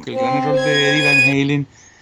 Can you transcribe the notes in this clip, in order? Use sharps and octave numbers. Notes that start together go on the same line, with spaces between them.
C4 C5
G#6
D#7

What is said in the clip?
que el gran error de Eddie Van Halen